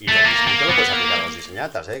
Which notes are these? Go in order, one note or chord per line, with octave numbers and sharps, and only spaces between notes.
A3
A#3
A#3
B3
A#3